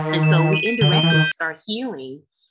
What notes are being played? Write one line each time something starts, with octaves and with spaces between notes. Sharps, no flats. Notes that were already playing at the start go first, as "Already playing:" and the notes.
Already playing: D#3
B6
E7
B6
D#7
B6
D3 G7
D#3
G7
E3
D#3 G6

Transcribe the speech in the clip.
And so we indirectly start healing,